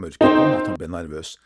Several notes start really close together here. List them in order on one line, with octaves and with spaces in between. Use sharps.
D#4 C4 C5